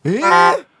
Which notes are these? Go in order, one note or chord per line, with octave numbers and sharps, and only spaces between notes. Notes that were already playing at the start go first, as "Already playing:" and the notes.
G3
F3